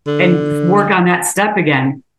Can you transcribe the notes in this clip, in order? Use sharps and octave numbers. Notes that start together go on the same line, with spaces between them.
D3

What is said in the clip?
and work on that step again.